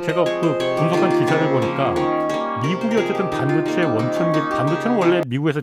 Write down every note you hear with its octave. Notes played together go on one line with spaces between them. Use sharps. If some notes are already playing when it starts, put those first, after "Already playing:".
Already playing: F3
D#5
G#3 C4 C#5
C5
C3 C#5
G4
D#3 A#3 F4
F4
C#3 C4
F3 A#3
D#3 C#4
G3 A#3 C#4
C3 A#4
C5
A#4
F3 G#3 C4 G#4
G4
D#3 D#4
F4
G3 A#3 D#4
C4
D#3 D#4
C#4
A#3 D#4
G4
C#3 D#4
F3 G#3 C4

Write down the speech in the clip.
제가 그 분석한 기사들 보니까 미국이 어쨌든 반도체 원천 기 반도체는 원래 미국에서